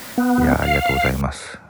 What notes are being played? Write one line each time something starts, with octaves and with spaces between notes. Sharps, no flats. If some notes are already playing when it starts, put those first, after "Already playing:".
B3
F5